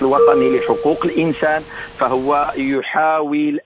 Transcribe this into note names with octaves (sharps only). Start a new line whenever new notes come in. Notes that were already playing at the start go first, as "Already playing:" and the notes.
A#4 D6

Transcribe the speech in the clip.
الوطني لحقوق الإنسان فهو يحاول